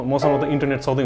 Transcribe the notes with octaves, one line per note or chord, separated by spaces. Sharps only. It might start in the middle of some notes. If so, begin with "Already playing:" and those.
G#4 A4 D5 E5